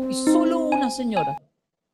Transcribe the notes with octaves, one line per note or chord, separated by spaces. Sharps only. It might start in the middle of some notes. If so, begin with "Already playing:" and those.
Already playing: C4
D#4
G#5
G#5